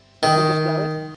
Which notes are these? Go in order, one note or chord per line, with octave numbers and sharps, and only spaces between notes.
D#3